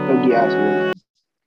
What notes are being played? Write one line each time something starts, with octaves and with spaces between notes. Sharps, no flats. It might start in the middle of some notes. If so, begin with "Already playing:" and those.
Already playing: D3 F#3 B3
E3 G#3 C#4 F#4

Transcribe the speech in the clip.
Code Geass was.